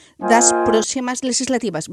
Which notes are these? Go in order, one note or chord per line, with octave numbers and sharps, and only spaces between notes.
A#3 F4 C5 D#5 G5 G#5